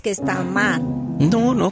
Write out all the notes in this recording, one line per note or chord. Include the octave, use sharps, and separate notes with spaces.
C#4
C#3 C4
C#3
B3
C#3
C#2
E3
C#2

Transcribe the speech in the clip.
que está mal. No, no,